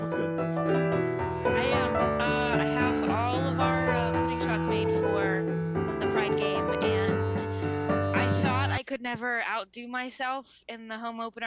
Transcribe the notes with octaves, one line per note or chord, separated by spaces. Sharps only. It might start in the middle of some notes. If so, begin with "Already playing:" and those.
Already playing: E3 D5
E3 B4
E3 E5
D5
E3 G4
E4
B2 E4
E2
D2 B4
D2 D5
E5
D2 D5
D3
D3 E5
D2
G2
E3
E2 D5
E2 B4
E2
E3
G2 A4
A4
G2
B4
E3 A4
E3
D2 G4
E4
D2 G4
G4
D3 A4
D5
E2 D5
B4
G2 A4
G2
G2
D3
G2 D5
G2
G2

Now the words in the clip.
What's good? I am. Uh, I have all of our uh, pudding shots made for the Pride game, and I thought I could never outdo myself in the home opener.